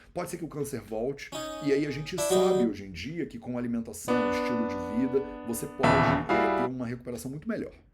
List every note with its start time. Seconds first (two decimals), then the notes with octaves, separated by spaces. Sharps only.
1.32 C#4 D#4
2.18 D4 E4
2.30 F#3 G3 D#4
4.08 B3 D4
5.83 D#1 E2 C#3 E5 A5 B5
6.29 G3 E4 F#4 G#4 F5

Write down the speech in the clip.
Pode ser que o câncer volte. E aí a gente sabe hoje em dia que com alimentação, estilo de vida, você pode é, ter uma recuperação muito melhor,